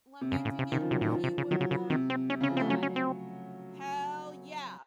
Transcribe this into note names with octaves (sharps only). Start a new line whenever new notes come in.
C3
F#2 C#3
A2
C3
C3 D#3
F3
C3 F#3
A2 D#3
A#2 F3
C3
C#3
D#3 F#3
C#3
C#3
C3 D#3
C4
C3 C#4
C#3
C#4
F3
C4
A3
F#3 C#4
C#4
C4